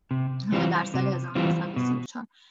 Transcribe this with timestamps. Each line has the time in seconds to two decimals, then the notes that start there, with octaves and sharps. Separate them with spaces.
0.11 C3
0.52 E3 G3 C4 F4
0.94 C3
1.35 E3 G3 C4 F4
1.76 B2